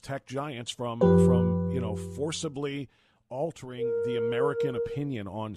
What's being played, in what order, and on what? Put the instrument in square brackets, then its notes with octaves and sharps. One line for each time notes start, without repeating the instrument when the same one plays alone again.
[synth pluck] F#2 F3 G4 B4
[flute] A#4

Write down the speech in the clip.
tech giants from from you know forcibly altering the American opinion on